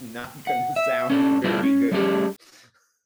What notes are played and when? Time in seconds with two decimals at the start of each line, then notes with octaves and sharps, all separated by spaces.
0.47 F#5
0.76 E5
1.10 C#4 D4 A4
1.44 G3 B3 D4 E4 F4 G#4
1.63 C#4
1.92 G3 A3 C#4 G4 G#4